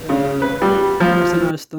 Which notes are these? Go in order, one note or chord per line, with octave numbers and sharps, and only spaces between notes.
C#3
B4
G3
F3